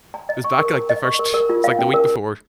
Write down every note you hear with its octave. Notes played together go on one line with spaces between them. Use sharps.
A#5
D#5
C#6
A#4
A#5
D#5
C#6
A#4
A#4
F4
F5
C#4
A#4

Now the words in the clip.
it was back like the first. It's like the week before